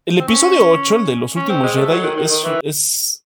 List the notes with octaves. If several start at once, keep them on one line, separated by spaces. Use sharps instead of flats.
C4
C#4
C#4
C4
G#3
A3
F#3
D#3
D#3
D#3
E3